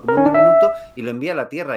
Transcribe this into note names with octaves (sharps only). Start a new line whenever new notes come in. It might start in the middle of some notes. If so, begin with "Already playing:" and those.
A#4
C#4
D4
E5